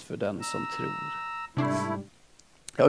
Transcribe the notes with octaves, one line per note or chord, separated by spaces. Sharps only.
A#5 E6
G#2 C3 G3 A3 D4 E4 C7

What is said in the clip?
för den som tror. Jag